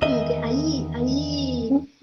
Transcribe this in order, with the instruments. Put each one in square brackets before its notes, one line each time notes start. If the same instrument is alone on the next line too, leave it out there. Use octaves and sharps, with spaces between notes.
[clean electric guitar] E2 D#3 D#5 E5